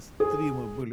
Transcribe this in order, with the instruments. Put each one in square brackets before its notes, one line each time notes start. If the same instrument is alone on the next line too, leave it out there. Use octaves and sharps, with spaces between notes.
[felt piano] G#4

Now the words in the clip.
стримы были